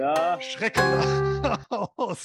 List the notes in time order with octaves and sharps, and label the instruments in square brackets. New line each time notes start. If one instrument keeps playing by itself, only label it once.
[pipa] C4
[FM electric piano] C#2 [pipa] F#4 C5 G#5 [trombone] G4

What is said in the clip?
ja. Schrecken aus,